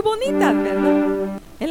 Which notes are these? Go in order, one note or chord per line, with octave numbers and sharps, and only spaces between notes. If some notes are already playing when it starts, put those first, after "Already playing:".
G3 D4
D4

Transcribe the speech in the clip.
bonitas, ¿verdad? En